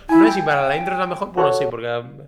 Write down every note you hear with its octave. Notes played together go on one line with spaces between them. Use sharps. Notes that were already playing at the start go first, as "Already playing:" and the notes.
E4 G#5
G5
F#4 A4 C#5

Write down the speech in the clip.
No es si para la intro es la mejor. Bueno, sí, porque